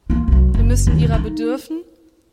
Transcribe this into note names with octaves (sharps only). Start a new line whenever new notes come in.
A#3 F4
C2 F#3
F#1
D#2
C3
D#4